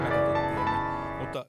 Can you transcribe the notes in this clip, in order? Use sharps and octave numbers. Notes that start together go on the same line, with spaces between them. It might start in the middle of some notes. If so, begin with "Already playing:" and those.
Already playing: F#2 C#3 E3
D5
A5
B5
A5